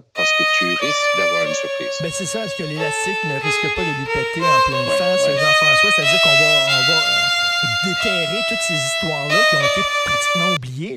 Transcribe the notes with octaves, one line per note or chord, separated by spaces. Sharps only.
D#5
D5
C#5
A4
G#4
A4
A#4
C5
C#5
D#5
E5
F5
E5
D#5
D5